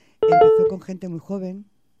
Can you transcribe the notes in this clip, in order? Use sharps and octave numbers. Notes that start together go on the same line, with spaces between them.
A4
F5
A4